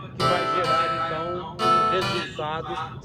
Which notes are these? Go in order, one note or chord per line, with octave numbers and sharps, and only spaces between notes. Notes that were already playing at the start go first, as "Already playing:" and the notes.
C4 D4 E4 G4 A4
C4 E4
A3 B3 A4
G3 F4 B4 G5